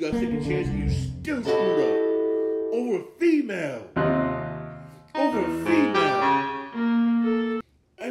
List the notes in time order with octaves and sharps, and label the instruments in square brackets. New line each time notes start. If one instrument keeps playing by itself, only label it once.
[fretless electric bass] A#3
D3
D3
C2
F2
[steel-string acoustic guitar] E4 F#4 G4 A4 D#5 A5
[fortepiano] D#2 C3 C4 F4 D#5 F#6
[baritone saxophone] D#4
E2
G#2
G4
C#3
[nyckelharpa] A#3
A4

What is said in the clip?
got to take a chance, and you still screwed up over a female, over a female. I